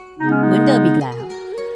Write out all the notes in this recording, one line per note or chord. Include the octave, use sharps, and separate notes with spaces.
C#3 G#3 B3 D#4
C#4
D#4